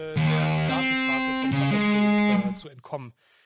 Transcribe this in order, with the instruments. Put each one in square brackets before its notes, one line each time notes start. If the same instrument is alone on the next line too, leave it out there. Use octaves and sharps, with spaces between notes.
[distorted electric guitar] D#2
C4
C#3
G#3